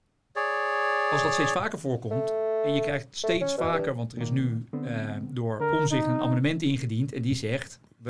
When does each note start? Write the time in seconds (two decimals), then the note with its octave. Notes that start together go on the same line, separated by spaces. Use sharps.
0.36 G#4 C#5 D5
2.11 A3
3.24 A3
3.41 C#4
3.58 B2
3.73 G2
4.17 A#2 D#3 A#3
4.73 D3 B3 C4
5.60 D3 A#4
5.92 D#4